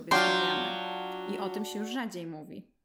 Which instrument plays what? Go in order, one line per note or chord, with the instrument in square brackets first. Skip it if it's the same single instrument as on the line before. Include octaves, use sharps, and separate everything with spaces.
[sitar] F#3 F4 [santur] D4 F#4 [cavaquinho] G5 C6